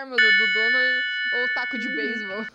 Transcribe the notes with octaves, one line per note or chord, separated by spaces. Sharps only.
F#6 A6 C#7 F#7